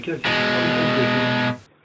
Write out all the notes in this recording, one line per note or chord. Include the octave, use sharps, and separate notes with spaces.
B2 G#3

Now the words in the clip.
کسی همون عمرشه.